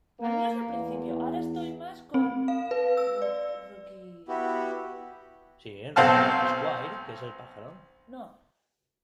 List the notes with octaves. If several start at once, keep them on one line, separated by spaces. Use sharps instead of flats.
A#3
E2
C4
F5
B4
E6
D5
B3 E4 F#4 G4
B1 C4 F5 F#5 A5 F6